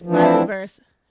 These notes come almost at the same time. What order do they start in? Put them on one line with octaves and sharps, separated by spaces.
F3 E3 D4 C4 E4